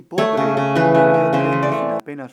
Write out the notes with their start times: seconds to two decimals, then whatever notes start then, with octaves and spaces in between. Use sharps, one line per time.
0.18 A3 C#5
0.37 C#3
0.57 C#3
0.75 E3 B4
0.95 A3
1.14 C#3
1.33 C#3 C5
1.53 E3
1.63 D5
1.72 A3